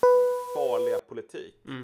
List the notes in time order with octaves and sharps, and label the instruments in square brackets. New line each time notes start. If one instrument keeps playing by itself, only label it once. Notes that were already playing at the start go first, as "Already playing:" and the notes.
[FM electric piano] B4